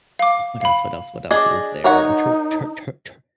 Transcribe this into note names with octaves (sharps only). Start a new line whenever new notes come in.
F5 D6
F5 B5
D4 G#4 D#5 G#6
D#4 A#4 C#5 F#5